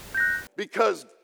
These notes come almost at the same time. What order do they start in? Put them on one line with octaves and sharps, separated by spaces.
G6 A#6 F#6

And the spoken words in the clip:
Because